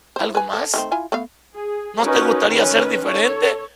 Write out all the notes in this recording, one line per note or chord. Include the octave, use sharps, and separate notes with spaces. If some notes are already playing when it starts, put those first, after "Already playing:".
E4 C5
B4 G#5
A4
D#3 A3 C4
E4 F4 G#5
A3 B3 F5
G#4
C#4 D#4 F#4 A#4 B4
D#3 C#4 B4
A4 C#5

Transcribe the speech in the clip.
algo más? ¿No te gustaría ser diferente?